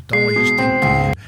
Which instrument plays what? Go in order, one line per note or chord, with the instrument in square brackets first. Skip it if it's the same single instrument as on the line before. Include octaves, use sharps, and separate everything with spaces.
[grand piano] G#3 [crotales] C7
[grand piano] B2
C4
C#2